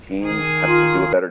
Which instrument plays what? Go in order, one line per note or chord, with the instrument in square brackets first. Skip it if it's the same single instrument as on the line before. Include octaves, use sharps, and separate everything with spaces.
[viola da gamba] D#3 G#4
[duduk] F4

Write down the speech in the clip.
teams have to do a better